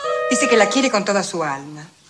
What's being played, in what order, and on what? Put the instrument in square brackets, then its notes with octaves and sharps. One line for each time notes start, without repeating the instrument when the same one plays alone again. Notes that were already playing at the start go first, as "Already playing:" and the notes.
[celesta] B4 D5 [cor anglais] D#5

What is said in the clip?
Dice que la quiere con toda su alma.